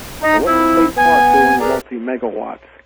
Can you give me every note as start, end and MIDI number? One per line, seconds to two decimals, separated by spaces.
0.22 0.37 63
0.46 0.87 53
0.46 0.87 60
0.46 0.87 64
0.97 1.56 59
0.97 1.56 80
1.60 1.76 68
1.60 1.76 70
1.60 1.76 71
1.60 1.76 74
1.60 1.76 82